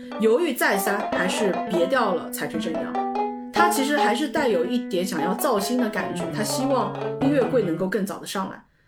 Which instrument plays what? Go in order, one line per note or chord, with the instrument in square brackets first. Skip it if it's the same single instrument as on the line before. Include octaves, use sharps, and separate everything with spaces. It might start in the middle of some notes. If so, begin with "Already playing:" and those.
Already playing: [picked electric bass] B3
[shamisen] D4
G4
F#4
F4
[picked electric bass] C4 [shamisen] E4
[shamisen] C#4
[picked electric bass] B3 [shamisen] D4
[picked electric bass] B3 [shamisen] D#4
[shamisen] E4
[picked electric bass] B3 [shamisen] F4
[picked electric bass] A3
[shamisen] E4
[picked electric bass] C4
B3
A3
A#3
[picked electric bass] B3 [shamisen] E4
[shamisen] G4
G#4
[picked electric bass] A3 [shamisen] G#4
[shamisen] A4
G#4
[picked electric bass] A#3
B3
B3
[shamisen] G#4
F#4
[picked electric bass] G#3 [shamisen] F4
[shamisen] E4
E4
[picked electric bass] F#3 [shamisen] F4
[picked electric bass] F3
[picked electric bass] E3 [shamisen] E4
[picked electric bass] D3
[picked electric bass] C#3 [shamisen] D#4
[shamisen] D4
C4
B3
A#3
G#3
A3
[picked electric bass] D3 [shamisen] B3
[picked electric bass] D#3
[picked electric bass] E3 [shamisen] B3
[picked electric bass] D#3
D#3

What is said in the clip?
犹豫再三，还是别掉了彩吹真央。他其实还是带有一点想要造星的感觉，他希望音乐柜能够更早的上来，